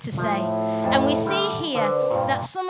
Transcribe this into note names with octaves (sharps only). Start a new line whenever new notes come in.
A2 F3
F2 A5
D3 G3 A3
D3 D4 B4 C5 D5
G2 A#2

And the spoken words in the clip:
to say. And we see here that some